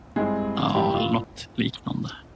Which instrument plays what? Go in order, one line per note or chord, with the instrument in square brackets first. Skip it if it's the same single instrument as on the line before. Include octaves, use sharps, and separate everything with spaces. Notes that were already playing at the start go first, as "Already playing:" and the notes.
[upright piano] G2 G3 G#3 C4 E4 G#4
G2 G3 A#3 E4 G4
F4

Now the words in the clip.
Ja, eller något liknande.